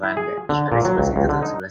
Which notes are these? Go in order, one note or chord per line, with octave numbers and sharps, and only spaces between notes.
E4
G#4
D3
A#2
F#3
C#2
C#2
D3
D#4